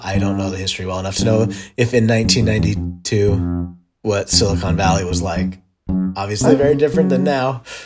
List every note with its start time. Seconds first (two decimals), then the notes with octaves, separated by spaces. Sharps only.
0.15 G2
1.19 G2
2.24 F#2
2.41 F2
2.58 E2
2.76 F2
3.28 F2
4.33 F2
4.49 F2
4.67 E2
4.84 E2
5.11 F2
5.36 F#2
5.89 F#2
6.41 C3
6.62 C3
6.68 C#3
6.94 F#3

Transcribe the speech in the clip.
I don't know the history well enough to know if in 1992 what Silicon Valley was like. Obviously, very different than now.